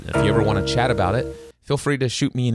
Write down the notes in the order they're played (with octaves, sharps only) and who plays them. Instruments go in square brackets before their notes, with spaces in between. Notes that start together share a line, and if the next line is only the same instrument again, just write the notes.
[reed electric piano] C#2 E4 A#4 D5 F6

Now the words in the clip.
And if you ever want to chat about it, feel free to shoot me an